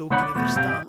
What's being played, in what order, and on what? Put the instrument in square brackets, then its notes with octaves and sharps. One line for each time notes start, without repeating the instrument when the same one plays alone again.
[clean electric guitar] C#2 B3 D#4 C#5 F#5 B5
D5
E2 B2 F3 A3 B3
B1 G2 C4 G4 F5 G#5
G4 D5 D#5